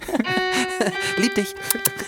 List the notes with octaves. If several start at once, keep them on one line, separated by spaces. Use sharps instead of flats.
F#4
G4
G4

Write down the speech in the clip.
Lieb dich.